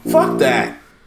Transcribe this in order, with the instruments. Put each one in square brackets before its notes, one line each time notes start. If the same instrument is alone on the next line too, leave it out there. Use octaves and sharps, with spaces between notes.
[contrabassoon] A#1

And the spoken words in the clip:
Fuck that.